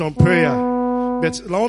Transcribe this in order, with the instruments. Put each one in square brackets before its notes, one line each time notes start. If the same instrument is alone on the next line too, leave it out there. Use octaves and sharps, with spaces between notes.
[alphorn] B3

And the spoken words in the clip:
on prayer, but the